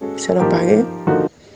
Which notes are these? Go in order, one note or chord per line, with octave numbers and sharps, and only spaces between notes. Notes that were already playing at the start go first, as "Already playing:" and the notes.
Already playing: G#3 C#4 F#4 A4
F3 A#3 D#4 G4
D3 F3 A#3 D#4 F#4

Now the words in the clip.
se lo pagué.